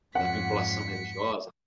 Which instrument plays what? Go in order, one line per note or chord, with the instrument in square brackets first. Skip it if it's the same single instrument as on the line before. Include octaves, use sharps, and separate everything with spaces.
[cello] F2 [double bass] G#2 [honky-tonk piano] F#5 [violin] B6 C#7